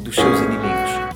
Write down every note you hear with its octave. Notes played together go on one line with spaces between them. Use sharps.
A1 G#2 F#3 A3 C#4 G#4
F#4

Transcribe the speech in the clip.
dos seus inimigos.